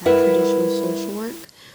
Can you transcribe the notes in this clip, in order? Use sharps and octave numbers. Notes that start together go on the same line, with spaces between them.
G3 E4 A#4 B4 E5 F#5